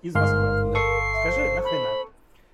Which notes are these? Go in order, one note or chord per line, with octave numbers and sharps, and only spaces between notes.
G1 G#2 A#4 F5 C6 F6
A4 C#6 C7
E5
C5
B5